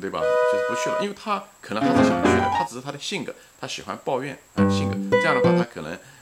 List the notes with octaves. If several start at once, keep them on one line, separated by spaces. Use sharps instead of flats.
B4 D#5
C#3 B3
F2 A2 G#3 C4
F2
F#2 A#2 G3 D4
G5 B5
G#5 A#5
G2
B4
F3